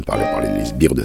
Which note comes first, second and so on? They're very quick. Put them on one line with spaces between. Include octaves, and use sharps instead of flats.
D4 G5 C#5 D#5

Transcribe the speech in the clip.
par les, par les, sbires de